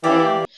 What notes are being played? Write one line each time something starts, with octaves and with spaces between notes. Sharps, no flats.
E3 G4 A#4 D5 F5